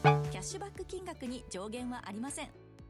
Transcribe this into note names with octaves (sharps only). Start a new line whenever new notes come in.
D3 F#5 G#5 D6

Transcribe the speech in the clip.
キャッシュバック金額に上限はありません。